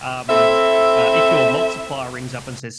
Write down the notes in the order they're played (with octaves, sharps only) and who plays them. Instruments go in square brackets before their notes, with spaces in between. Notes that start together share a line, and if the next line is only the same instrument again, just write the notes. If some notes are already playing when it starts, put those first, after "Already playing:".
[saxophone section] C4 E4 A4 E5